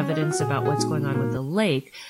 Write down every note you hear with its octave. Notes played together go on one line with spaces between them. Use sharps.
C#4
D#4
F4
F#4
A#2 G#4
F#4
G#4
G#3 B3 D#4 F#4
A#2 A#3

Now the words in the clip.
evidence about what's going on with the lake,